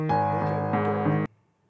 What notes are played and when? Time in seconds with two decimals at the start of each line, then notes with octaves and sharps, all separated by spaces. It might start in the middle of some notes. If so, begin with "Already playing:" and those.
Already playing: D#3
0.09 G#1 G#5
0.41 G#1
0.73 G#2
1.05 D#3